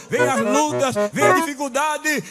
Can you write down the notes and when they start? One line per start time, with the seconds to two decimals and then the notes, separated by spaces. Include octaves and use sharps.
0.18 B2 B4
0.36 C#5
0.44 G#3
0.54 A4
0.70 B2
0.95 G#3
1.21 B2 G#4
1.29 F#4
1.37 E4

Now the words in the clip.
vem as lutas, vem a dificuldade,